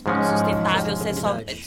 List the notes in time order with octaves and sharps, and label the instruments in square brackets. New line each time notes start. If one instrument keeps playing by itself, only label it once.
[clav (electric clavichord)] G#2 F3 G#3 C#4